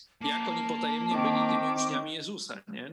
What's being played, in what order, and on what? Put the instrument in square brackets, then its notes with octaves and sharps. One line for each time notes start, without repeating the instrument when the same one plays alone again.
[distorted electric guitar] A#3 [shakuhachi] A5
[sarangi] D#3 [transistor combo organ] C4 D6